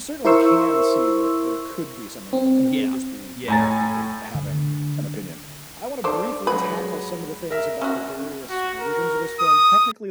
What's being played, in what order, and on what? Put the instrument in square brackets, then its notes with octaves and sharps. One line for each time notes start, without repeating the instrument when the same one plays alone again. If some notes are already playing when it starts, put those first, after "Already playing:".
[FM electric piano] E4 A#4 C5 C6 C#6 E6
C4
[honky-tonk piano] A2 C#5 G#5 A#5 A6
[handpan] D3
[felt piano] D4 D6 [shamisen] A4 C5
[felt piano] F#3 G#3 [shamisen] B4
[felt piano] A#4 E5
[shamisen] C#4 F#4
[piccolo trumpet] F#4
A#4
D#6